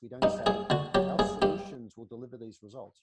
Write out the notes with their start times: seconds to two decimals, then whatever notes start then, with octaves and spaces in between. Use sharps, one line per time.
0.22 G2 D#4
0.46 G2 G#4
0.70 D3 F#4
0.95 F#3 G4
1.19 G2 G#4
1.42 G2 G4